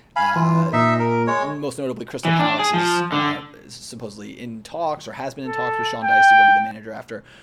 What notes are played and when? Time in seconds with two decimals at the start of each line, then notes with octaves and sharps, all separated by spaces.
0.16 F5 G#5 B5
0.36 E3 F4
0.73 A#2 D#4 E5
0.99 A#4
1.27 G#3 C#5
2.25 E3
2.39 D4
2.59 G#4
2.74 F3
3.12 D3
5.46 A4
6.04 G5